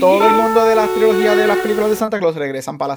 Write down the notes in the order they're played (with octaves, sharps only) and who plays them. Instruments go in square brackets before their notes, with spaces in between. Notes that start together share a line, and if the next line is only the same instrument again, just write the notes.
[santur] A4
[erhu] F#4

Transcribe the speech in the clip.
todo el mundo de las trilogías de las películas de Santa Claus regresan para la